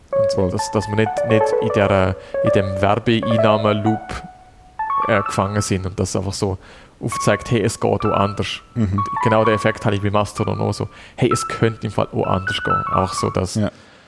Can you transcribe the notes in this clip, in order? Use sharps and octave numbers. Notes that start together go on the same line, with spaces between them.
C#5
A5
A5
F#5
D5
C#5
A4
B4
D5
C#5
C#5
D5
C#5
D5
E5
F#5
A5
C#6
D6
E6
E6
C#6
D6
E6
C#6
A5
B5
C#6
D6
E6
E6
F#6
E6
C#6
D6
C#6